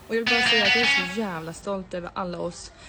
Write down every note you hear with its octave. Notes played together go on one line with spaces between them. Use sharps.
B3
A#3
B3
C#4